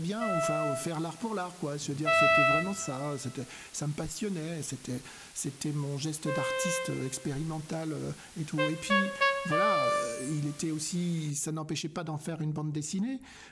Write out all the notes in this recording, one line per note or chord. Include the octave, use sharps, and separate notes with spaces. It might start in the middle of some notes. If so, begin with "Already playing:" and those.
E5
E5
C5
C5
C#5
C#5
D5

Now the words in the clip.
bien, enfin faire l'art pour l'art, quoi. Veux dire, c'était vraiment ça. C'était, ça me passionnait. C'était, c'était mon geste d'artiste expérimental et tout. Et puis voilà, il était aussi, ça n'empêchait pas d'en faire une bande dessinée,